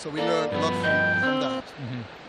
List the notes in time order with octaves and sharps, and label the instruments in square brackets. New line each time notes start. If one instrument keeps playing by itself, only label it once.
[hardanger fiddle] A#3 [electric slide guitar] A4 [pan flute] D5
[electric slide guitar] G2 F3 [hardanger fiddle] B3
[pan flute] D#5 [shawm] G5
[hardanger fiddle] C4 [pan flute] E6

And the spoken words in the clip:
so we learned a lot from, from that.